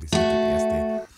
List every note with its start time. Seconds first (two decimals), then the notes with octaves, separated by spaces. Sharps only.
0.12 A3 F#4